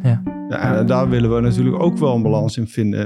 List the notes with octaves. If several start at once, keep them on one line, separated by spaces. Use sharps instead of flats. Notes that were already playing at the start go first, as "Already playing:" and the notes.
Already playing: F#3
D4
F#3
A#1
F#3
A#3
D3